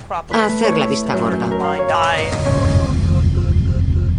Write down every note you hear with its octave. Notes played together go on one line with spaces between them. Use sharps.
B4
A3
C#5
E4
F#2
A#4
F5
C#5
D#5
C#4